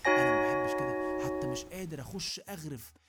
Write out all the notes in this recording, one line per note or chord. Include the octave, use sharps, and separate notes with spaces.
D#4 F#4 C#5 G#5 A#6